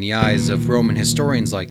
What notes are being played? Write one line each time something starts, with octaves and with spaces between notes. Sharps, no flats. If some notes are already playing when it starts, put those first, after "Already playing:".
C2 A#2 D#3 E3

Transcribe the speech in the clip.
the eyes of Roman historians like